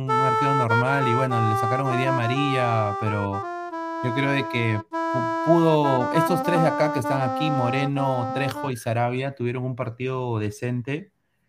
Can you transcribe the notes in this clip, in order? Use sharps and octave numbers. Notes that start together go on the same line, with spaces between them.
A4
A#4
A#4
A4
G4
G4
F4
E4
F4
G4
A4
A#4
G4
F4
E4
E4
E4
D4
E4
C4
D4
C4
D4
D4
C4
C4
D4